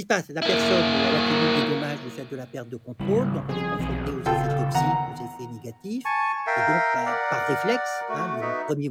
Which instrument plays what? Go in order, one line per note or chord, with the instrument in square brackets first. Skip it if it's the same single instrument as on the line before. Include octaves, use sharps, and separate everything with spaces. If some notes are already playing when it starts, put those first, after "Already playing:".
[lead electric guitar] A#3 E4
[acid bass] G#1 [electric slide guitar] C#3 G3 E4
[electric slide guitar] F3 C4 [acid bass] G#4
[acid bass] B1 [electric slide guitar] E3 C4 G#4
[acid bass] D#1 [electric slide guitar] C#3 [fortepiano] F4 A4 G5
[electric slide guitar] D#3 E3 B3 [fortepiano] F#5 A#5
[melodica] G#5 A5 C#6
A#4 E5 F5 G5
A#4 D5 F#5
A3 F#4
B3 D#4 F#4 E5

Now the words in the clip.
se passe, la personne, elle accumule des dommages du fait de la perte de contrôle, donc elle est confrontée aux effets toxiques, aux effets négatifs. Et donc, ben, par réflexe, hein, le premier